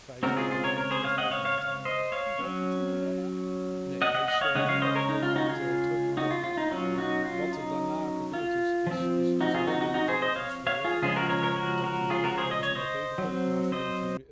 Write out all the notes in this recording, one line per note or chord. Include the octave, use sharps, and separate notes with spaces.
C#3 G#3 C4 F#4 A#4
F4 G#4
F4 G#4
A#4 C#5
A#4 C#5
G#4 C5
C#5 F5
D#5 F#5
C#5 F5
C#5 F5
C#5 F5
C5 D#5
C#5 F5
F#3 C#4
D#5 F#5
D#5 F#5
D#5 F#5
C#5 F5
C#3 G#3 C#4 D#5 F#5
C#5 F5
C5 D#5
A#4 C#5
D#4
F4
D#4 F#4
F4 G#4
D#4 F#4
F4
F4
D#4
F#3 C#4 F4
D#4 F#4
F4
D#4
F4
F3 C4
D#4 F#4
F4 G#4
D#4 F#4
D#4 F#4
D#4 F#4
G#4 C5
C5 D#5
C#5 F5
C#5 F5
F4 G#4
C#3 F3 G#3 C#4 F4 G#4
F#4 A#4
A#4 C#5
A#4 C#5
F#4 A#4
F#4 A#4
F4 G#4
F#4 A#4
G#4 C5
D#5
C#5
C5 D#5
F#3
C4
C5 D#5